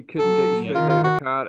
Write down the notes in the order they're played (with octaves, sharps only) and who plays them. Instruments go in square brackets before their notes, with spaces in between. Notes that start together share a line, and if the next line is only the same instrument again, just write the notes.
[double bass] F#3 [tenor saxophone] A4
[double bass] D#3 [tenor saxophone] F4
[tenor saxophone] F4
F#4